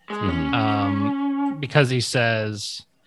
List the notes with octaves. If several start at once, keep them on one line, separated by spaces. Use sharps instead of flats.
G#3
C#4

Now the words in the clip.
mhm. um because he says